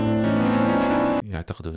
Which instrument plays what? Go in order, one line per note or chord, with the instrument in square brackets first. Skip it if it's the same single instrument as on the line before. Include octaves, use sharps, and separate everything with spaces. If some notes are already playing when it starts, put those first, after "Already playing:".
Already playing: [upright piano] A2 [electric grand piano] C4 D4
[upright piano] E3 [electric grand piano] C#4 D#4
[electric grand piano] B3
C4
C#4
D4
[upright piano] F3 [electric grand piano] C#4 D#4
[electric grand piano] D4 E4